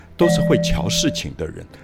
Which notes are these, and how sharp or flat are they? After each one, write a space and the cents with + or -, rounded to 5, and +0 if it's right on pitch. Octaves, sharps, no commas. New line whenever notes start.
E3 +30 D5 +10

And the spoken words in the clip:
都是会瞧事情的人，